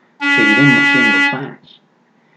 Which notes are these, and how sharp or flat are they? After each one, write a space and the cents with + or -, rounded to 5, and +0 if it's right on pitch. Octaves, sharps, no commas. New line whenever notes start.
C#4 +40